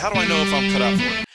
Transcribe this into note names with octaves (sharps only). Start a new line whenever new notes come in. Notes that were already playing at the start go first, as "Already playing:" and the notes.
A3
G3
B3
A3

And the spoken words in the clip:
How do I know if I'm cut out for it?"